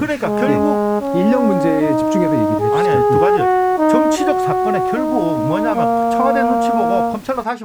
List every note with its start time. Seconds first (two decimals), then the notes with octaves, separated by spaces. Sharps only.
0.23 G#3
1.01 C#4
1.81 D#4
2.60 G#4
3.38 F#4
3.78 D#4
4.17 F#4
4.96 D#4
5.74 A#3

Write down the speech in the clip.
그러니까 결국 예. 인력 문제에 집중해서 얘기를 해주시죠. 아니, 두 가지. 정치적 사건에 결국 뭐냐면 청와대 눈치 보고 검찰로 다시